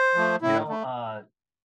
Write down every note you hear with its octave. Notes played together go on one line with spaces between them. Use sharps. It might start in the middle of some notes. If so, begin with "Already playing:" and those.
Already playing: C5
F3 A3
A2 E4
A3